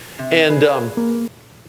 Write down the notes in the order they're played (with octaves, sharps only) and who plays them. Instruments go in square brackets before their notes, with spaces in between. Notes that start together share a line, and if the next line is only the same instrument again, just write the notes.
[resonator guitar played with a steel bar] C3
G#4 B4
[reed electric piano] A#3